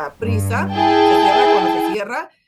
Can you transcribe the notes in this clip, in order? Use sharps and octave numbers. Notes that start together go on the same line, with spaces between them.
G2
E4 G#4 G5 A5